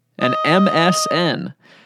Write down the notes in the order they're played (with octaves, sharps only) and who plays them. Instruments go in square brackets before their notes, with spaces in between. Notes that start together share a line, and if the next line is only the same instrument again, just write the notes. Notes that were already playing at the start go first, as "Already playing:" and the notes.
[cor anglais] D#5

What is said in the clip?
and MSN.